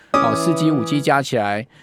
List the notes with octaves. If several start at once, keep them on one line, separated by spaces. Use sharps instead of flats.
E3 C#4 D6 D#6